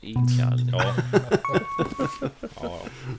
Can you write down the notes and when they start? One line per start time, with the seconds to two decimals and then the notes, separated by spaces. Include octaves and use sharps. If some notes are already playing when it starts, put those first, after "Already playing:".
0.16 B2
1.45 C#6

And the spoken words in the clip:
Inkallning. Ja. ja, ja.